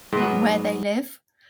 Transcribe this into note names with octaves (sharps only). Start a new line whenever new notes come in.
G#2 F#3 B3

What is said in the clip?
where they live.